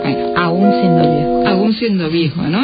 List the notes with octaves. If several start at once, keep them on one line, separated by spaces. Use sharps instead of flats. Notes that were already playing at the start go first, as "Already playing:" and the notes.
Already playing: B3 F4 G#4 D5 F5
B3 F4 B4 F5